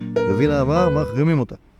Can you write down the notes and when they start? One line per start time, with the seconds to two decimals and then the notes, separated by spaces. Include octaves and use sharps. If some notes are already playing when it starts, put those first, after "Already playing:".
Already playing: A#2 F#3 A#3 D4
0.16 A#4
0.46 D#2 D3 G3 A#3
0.76 B4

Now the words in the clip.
רבינה אמר, מחרימים אותם.